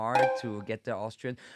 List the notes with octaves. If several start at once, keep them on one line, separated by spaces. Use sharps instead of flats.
C5 G5 G#5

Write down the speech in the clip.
hard to get the Austrian,